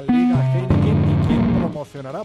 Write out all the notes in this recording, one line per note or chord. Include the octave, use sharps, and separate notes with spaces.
B3
C3
F2 G#2 D3
E1 A#1 G2 A#3